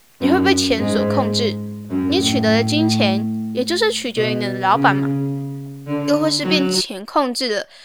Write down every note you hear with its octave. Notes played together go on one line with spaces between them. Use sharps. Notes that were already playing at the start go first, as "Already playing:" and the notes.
F#2
G#2
F#2
A2
A2
A2
B2
C#3
D3
F#3